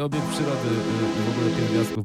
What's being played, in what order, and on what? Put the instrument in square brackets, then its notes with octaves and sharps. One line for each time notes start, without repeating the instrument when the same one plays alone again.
[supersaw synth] E3 G#3 C4 E4